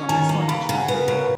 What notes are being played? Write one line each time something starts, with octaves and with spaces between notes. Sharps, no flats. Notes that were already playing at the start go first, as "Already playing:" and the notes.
Already playing: C#4 D#5 C#6
D#3 G#5
A#3 A#5
A#5
C#3 B5
A#5
C#3 F#5
G#5
B3
A#4
C#3 B4